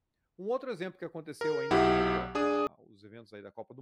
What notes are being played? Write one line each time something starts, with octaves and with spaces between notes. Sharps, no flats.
A#4
B1 F#3 E4 G4 F#5
D4 G#4 D#6